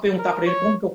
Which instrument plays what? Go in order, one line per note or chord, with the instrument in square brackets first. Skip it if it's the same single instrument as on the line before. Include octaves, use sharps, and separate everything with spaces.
[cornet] A#4
C#5